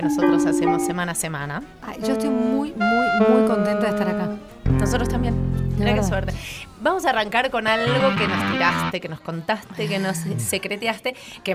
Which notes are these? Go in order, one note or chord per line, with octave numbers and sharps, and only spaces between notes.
D4 D#4
D4 F4 F#4 C#5 A5 D6
F4 A4 G5
A3
F5
A3
G#3
F1 C3
E5
C#3
G3
E2
G2
G2
C4
E2